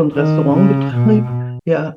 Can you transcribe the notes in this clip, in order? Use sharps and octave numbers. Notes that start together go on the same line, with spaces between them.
D#3
C#3
B2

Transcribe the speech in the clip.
und Restaurantbetrieb hier